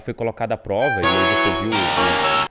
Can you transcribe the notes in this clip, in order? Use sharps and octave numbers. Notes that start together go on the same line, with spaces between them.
G5
E3 F#3 C#5 C#6
G4 A#4
A#3 C#4
C#5 E6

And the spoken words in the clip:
foi colocada à prova e aí você viu os